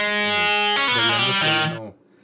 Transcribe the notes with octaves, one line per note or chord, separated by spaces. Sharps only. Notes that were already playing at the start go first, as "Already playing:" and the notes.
Already playing: G#3
C#4
B3
A#3
G#3
G3
D#3